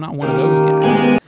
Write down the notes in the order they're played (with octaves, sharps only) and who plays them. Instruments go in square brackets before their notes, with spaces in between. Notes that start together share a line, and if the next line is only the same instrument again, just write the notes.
[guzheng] D#3 A#3 C#4 [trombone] G4
[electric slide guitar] G#3 [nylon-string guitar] B3 G#5